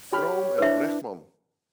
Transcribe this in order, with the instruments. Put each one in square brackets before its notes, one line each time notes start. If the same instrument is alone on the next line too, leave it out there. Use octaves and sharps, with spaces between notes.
[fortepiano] G4 B5 F6 [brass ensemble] C#5
[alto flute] D4 [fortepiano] E4 [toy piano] B4 C5 E5